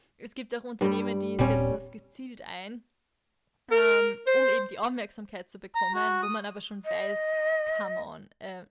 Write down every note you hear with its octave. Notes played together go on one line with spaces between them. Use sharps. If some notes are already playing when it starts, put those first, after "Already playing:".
G2 G3
D#1 A#2 G3 C4 C#4
A#4
C5
A#5
F#4
D#6
D#5